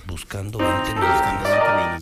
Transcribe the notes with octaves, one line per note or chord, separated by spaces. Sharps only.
C4 D#4
A4
G4 A#4
D5
D#5
A#4 D5